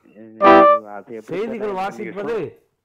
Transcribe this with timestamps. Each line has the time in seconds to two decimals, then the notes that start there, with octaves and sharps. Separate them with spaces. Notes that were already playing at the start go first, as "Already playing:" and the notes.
0.41 G3 B3 E4 G4 D5